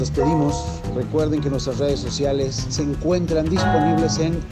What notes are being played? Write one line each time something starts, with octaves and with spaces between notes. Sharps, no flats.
B4 F5 A#5
G#2 B2 F#3 G#3 F#4